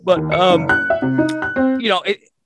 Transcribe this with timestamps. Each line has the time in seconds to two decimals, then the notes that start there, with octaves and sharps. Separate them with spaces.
0.16 D#2
0.32 C#7
0.49 F#1
0.69 F#6
0.90 E5
1.02 C3
1.18 D#4
1.42 F#6
1.56 C4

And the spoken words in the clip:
But um, you know, it,